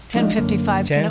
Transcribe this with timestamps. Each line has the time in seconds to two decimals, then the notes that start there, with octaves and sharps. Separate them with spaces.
0.15 F3 G#3 D4 D#4 F4 F#4
0.37 F#2 D3 A#3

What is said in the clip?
1055 Kinoole.